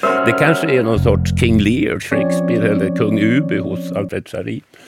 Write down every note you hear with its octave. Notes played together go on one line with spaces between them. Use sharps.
G3 C#4 F#4 A#4 C5 E5 C6 F6
F1
F3 C4 C#4 C#5 D5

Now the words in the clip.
Det kanske är någon sorts King Lear, Shakespeare eller kung Uby hos Alfred Jarry.